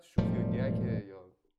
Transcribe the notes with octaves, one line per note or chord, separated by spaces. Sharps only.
E1 A2 F3 G3